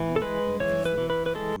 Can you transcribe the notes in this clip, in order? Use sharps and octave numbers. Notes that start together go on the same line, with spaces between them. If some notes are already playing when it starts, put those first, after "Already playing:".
Already playing: E3
A4
G#3 B4
E3 C#5
B4
E3
B4
B4
G#3 A4